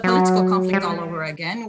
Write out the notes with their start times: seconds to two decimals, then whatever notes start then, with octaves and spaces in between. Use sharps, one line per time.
0.04 F#3
0.73 G3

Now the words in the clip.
political conflict all over again.